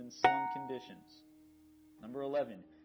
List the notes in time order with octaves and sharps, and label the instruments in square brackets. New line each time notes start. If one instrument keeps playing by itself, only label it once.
[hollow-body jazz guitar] F#5 A#5